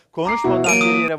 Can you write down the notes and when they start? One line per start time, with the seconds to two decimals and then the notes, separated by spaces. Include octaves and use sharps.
0.25 A#5 D6 C7
0.44 B2 E4 F#4
0.64 F#3 A#3 D7 D#7 F7
0.81 D#6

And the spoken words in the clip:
konuşmadan bir yere